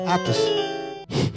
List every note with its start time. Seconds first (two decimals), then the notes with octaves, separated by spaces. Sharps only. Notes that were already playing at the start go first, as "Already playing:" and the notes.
Already playing: F#3
0.10 C5
0.25 C#3 E3 B4
0.36 A4
0.46 G#4
0.57 G4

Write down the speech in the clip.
Atos.